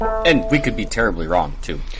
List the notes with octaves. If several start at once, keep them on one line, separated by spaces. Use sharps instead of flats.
A3